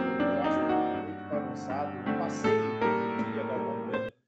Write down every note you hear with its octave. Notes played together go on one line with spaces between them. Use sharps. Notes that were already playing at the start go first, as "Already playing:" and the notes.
Already playing: F#2 F#3 A#3 C4
F#2 D4
D#4
F#3 A#3
F#4
G2
D3 A3 C4
G2
D3 A3 C4
A2 A4
G3 A#3 A#4
A2
G3 A#3
A2 C5